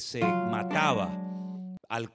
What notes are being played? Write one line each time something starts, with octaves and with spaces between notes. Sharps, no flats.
F#3 F4
G#3 D4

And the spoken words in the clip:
se mataba, al